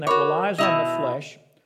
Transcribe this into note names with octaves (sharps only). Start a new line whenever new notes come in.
F#4 A#4 C#5 B5 D6
B2 E4 D#5 E5 E6 F7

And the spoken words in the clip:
that relies on the flesh